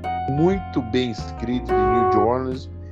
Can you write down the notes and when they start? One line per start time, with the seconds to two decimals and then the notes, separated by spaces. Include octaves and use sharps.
0.04 F#5
1.69 F#4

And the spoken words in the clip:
muito bem escrito de New Journalism,